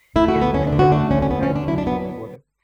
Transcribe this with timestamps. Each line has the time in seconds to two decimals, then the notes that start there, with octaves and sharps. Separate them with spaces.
0.16 A3 E4
0.28 F#4
0.35 D2
0.41 B3
0.54 D2 C#4
0.67 D4
0.72 D3
0.79 F#4
0.92 A3 D4
1.11 D2 C#4
1.22 C#4
1.30 D2 B3
1.43 C#4
1.49 D3
1.56 D4
1.68 F#3 E4
1.78 D4
1.87 B3